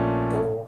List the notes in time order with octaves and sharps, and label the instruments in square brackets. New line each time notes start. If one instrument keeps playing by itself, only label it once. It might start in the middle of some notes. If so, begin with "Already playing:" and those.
Already playing: [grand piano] A#1 A#2 A3 C#4